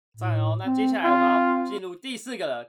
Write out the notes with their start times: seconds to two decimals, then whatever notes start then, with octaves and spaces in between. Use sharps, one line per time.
0.17 A2
0.66 C4
1.04 C4 F4